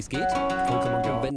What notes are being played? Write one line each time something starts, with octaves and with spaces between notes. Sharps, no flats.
F#3
C#4 E4
F#3
C#4 E4
F#3
C#4 E4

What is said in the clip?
es geht. Vollkommen klar. Und wenn